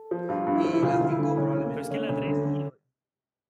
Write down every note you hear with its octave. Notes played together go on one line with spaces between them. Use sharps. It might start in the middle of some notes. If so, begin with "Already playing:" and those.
Already playing: A4
F3
G2 F4
G2
E4
F3
E4
D2 F4
D2 F4
E4
D3
D2 C#4
D3
A#3
D3
D3 C#4
D2
D3
D3